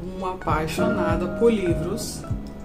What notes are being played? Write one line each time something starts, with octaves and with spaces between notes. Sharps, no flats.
G2 F4 D#5 F6